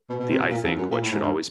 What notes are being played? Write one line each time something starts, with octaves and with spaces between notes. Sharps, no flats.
B2
B2
C3
B2
A#2
F2
F#2
A#2
A2
G#2
G2